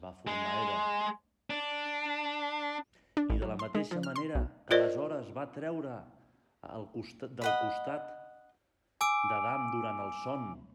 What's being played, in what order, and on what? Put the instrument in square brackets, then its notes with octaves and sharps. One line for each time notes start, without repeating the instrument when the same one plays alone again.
[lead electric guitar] G#3
D4
[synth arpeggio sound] D4
A1
F#3
C6
G#3
F3
F6
C6
B1
[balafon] F4 A#4 C5 D5 D#5
[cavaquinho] D#5 F#5 B5
[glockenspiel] G#5 D6 E6 D7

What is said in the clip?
va formar Eva, i de la mateixa manera que aleshores va treure el costat, del costat d'Adam durant el son,